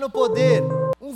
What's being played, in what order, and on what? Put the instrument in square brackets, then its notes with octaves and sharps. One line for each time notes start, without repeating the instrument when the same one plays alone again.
[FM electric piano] A4
A#4
C3 D#3 C5
C5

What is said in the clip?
no poder, um